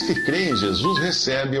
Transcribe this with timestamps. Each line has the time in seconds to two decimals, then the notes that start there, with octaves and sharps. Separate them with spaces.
0.01 E4
0.16 A6
0.36 B6
0.51 E6
0.84 C6
0.96 G#6